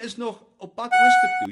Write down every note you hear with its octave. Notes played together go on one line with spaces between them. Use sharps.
F#5